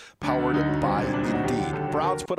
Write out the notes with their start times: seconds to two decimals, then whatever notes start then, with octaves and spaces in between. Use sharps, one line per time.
0.23 D2 D4
0.38 D3
0.53 D2 D#4
0.68 F#3
0.83 C2 C4
0.94 D4
0.98 A#2
1.04 C4
1.13 C2 D4
1.23 D#4
1.29 F#3 F#4
1.43 D#2 G4
1.59 D3
1.73 D#2 A4
1.88 F#3
1.95 A4
2.04 A#4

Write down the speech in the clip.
powered by Indeed. Browns put